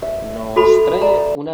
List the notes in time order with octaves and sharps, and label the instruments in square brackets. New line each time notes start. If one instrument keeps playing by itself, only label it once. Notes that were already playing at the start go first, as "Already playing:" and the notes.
[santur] E5
[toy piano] F#4 A4 B5
[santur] D5 [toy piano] A#5